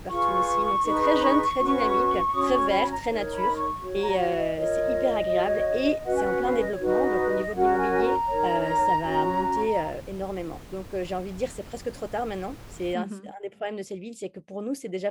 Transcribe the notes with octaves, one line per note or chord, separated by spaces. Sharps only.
F4 G#4 B4 C#6
D#4 G#4 B4
C#4 F#4 B4
C#4 F#4 C#5 D#6
C#6
B5
A#5
D#4 A#4 C#5
B5
C#6
F#4 C#5
A#5
F#5
D#5
F4 A#4 C#5 D#5
F#4 C#5
C#4 F#4 B4 F#5
G#5
F#5
F5
D#5
C#5
D#4 F#4 B4
D#5
C#4 F#4 A#4 C#5 F#5
G#5
A#5
D#4 A#4 C#5
C#4 F#4 C#5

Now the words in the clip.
partout aussi. Donc c'est très jeune, très dynamique, très vert, très nature. Et euh, c'est hyper agréable et c'est en plein développement. Donc, au niveau de l'immobilier, euh, ça va monter euh, énormément. Donc, j'ai envie de dire, c'est presque trop tard maintenant. C'est un, mmh un, des problèmes de cette ville, c'est que pour nous, c'est déjà